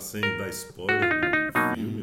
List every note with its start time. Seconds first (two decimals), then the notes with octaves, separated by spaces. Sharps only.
0.23 A#4
0.89 F#4
1.02 F4
1.11 D#4
1.23 F4
1.33 D#4
1.55 B2 F#3 A#3 D#4